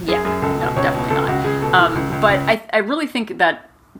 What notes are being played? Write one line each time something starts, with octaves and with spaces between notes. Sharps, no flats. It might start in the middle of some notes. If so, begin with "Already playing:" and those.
F#2 G#4
F#2 G#4
C#2 A4
B2
C#2 C#5
B2
C#2 A4
C#2 F#4
C#2 G#4
B2 A4
E3
C#2
C#2
C#2